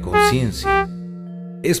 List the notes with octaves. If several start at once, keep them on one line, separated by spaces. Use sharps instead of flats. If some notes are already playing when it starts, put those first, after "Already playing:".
G#4
G4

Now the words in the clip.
conciencia. Es